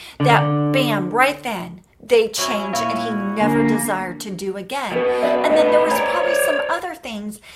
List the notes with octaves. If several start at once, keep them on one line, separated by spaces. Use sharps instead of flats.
D3
F#3 C#4 E4
A#2 C#4 E4 F#4 F5
D3 A#3 D4 G#5
B2 B3 B4
B4 D5 E5
A3 B4 D#5
C#5 D5 A#5